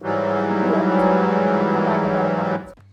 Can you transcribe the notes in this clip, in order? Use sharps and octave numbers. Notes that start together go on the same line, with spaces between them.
G#2 E3 F#3 G3